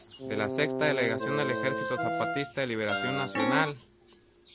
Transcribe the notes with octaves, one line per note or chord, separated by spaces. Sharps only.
C3
A2 C5
E3 F5
G2 D5 F5 F6
C4 C#4 D#4 A5 C#6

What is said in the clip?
de la sexta delegación del Ejército Zapatista de Liberación Nacional,